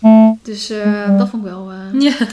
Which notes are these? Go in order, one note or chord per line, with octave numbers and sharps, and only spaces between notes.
A3
G#3
G3